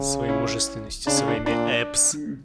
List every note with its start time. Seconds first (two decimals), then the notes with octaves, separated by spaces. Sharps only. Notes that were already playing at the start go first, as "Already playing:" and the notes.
Already playing: C#3
0.29 C#4 E4
1.07 C#3 D4
1.17 C#4
1.28 D4
1.45 A#2 D4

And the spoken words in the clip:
Своей мужественностью, своими эпс,